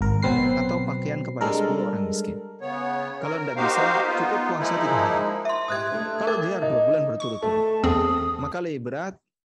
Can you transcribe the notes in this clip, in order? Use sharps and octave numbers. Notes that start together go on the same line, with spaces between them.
G#1 A#4
B2 F#3 C4 B4 C7
G3 G#3 D4 A4 A#4
C#3 B3 C#5
A#4
A#3 D#4 F#4 G4 C5 F5
B3 D#4 F4
F3 G#3 A#3 D#4 E4
E5 C6
G#2 E4 G4 D#6 F#6 G#6
A3 D4
A#4 D6 G#6
D#4
C#6
A3 A5
E2 C4 G#4 D#6